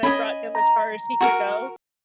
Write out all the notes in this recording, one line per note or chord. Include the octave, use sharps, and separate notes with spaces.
C#4 D#5 G#5 B5
A#5
F#4 G#4 A#4